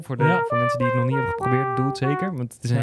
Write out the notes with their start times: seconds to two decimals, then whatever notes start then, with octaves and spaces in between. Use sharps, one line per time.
0.20 A#4
0.50 D5
0.80 C5
1.11 A#4
1.41 G4
2.02 F#4